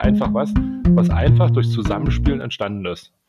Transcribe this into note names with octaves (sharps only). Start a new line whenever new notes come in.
G#3
G#3
C4
F3
E2
A#2
D#3
A#1
A#3